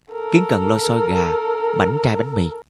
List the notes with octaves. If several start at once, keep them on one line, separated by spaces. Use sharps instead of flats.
A4 A#4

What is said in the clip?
kiến cần lôi xôi gà, bánh trai bánh mì,